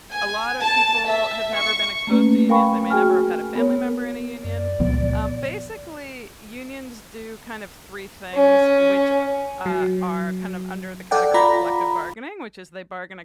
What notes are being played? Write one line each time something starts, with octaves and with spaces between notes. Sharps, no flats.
G#5
A5
E5
C#6
A3 A#3 C#4 B4
A#4 F5 G5 G#5 B5 C#6
F#4 G#4 G5 G#5 F6
B3 A#4 C#5
F#2 D5
C#2 A#2 F3 B3
C#4
F#3
A4 D5 F#5 G5
F4 D5 A#5 B5